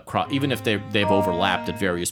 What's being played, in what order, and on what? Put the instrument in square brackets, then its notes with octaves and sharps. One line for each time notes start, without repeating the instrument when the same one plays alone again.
[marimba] G#2 [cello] C4
[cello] A#3 [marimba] D#5 A#5 D6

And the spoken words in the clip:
cro- even if they they've overlapped at various